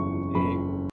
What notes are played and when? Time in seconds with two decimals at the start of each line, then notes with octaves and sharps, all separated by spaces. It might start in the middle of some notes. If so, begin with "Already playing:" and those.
Already playing: F#1 E2 C#6
0.35 F#1 B5